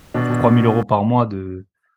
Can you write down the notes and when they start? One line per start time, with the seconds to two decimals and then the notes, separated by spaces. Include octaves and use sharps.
0.14 B2 D4
0.30 B2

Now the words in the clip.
3000 euros par mois de,